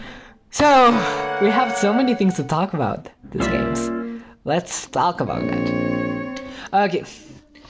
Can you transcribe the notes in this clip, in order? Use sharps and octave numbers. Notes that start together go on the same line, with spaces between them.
D3 A3 A#3 B4 C#5 F#5
C2 G3 A#3 C#4 F4 D5 E5 B6
A#1 C4 C#5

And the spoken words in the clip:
So we have so many things to talk about these games. Let's talk about that. Okay